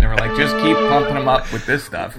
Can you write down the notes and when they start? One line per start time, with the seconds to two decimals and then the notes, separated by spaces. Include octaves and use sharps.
0.23 A3 A4 D5